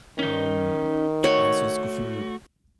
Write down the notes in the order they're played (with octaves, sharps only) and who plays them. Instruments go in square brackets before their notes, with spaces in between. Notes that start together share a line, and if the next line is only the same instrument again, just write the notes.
[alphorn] D#3 [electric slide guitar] C#4 D#4
[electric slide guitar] A3 F#4 [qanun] C#5